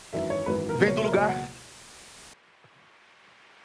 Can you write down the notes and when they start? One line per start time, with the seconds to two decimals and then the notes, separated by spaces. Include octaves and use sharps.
0.13 G#1 F#2 E3 E5
0.30 C#5
0.46 G#1 F#2 E3 B4
0.69 A#4
0.79 C#2 B2 F#3 A#3 A#4
0.88 C#5
0.97 E5
1.05 A#4
1.12 C#2 B2 F#3 A#3 C#5
1.29 F#5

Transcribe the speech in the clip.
Vem do lugar